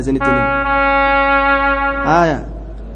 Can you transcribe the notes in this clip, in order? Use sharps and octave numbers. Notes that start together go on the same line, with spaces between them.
C#4
C#4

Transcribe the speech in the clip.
isinitti himu haaya